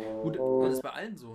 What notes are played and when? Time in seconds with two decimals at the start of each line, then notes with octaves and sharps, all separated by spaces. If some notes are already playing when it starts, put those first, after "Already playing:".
Already playing: A2
0.36 C3